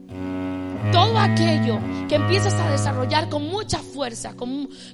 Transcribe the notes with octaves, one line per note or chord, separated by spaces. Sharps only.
F#2
G#2
A2
F#2
G#2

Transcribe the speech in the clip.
todo aquello que empiezas a desarrollar con mucha fuerza, con,